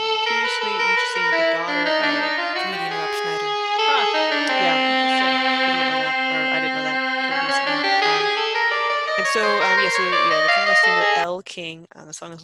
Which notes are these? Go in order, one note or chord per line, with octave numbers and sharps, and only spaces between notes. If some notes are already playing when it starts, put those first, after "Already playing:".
Already playing: A4
A#4
B4
A4
A#4
B4
A#4
E4
D4
D#4
D4
D#4
F4
F#4
G4
G#4
A4
G#4
D#4
D4
C4
C4
C#4
C#4
D4
G4
G#4
G#4
A4
A#4
D5
D5
D#5
C#5
C5
A#4
C5
C#5
D5
D#5
F5
D#5
A4
G#4